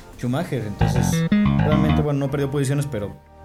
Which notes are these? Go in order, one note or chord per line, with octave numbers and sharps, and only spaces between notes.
G#1
F1
E3
G#3
C#2
G#1
C2
D#2